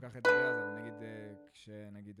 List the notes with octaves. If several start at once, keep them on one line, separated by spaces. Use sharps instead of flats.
D3 B4